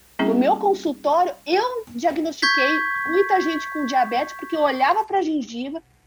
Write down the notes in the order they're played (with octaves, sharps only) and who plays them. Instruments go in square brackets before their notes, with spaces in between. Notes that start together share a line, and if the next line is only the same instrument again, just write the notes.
[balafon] G3 A#3 C4 C#4 E4 G#4
[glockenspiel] C#6 G6 G#6 B6